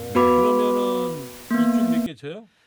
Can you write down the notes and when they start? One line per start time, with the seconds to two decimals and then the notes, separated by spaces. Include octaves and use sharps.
0.15 B3 F#4 B4 B5 D6
1.51 A#3 B3